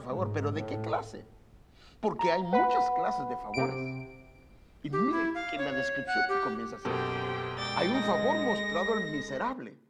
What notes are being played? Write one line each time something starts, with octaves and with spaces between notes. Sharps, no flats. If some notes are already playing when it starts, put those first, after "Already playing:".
G#2
A2
A#5
B4 F#5 B5
C3 D7
G4
E4
F5
C#5
F#5
G4
F#2 B2 A#3 G4 A4 C5 G5
G#3 D5 G5 A6
D#4 A#6